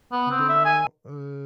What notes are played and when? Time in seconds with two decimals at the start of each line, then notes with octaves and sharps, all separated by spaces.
0.12 B3
0.31 C4
0.49 E5
0.65 G#5